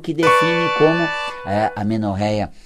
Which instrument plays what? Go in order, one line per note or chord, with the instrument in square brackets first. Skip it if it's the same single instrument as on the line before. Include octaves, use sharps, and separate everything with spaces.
[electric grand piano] B4 C#6 [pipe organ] D5 A5